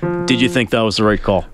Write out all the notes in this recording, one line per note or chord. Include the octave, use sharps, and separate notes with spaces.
F3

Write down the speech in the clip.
Did you think that was the right call?